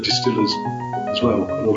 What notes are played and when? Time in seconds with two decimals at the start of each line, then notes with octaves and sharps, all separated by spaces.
0.10 B2 F#5
0.24 B5
0.38 G#3 B3 B5
0.52 A#5
0.65 B2 G#5
0.80 A#5
0.93 G#3 B3 F#5
1.07 D#5
1.21 F#2 D#5
1.49 C#3 D#5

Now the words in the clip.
distillers as well. A lot